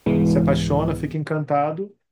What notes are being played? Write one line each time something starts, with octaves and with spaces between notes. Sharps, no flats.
C2 G#2 E3 G#3 B3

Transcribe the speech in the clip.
se apaixona, fica encantado